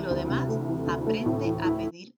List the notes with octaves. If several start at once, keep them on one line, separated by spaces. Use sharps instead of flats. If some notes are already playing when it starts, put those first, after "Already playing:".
Already playing: C2 E3
D2
C3
A3
E3
D2
A3
A2
E3
E4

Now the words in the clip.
lo demás, aprende a pedir